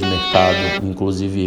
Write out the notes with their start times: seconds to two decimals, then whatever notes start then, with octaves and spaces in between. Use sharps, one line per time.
0.03 F#4
0.33 G3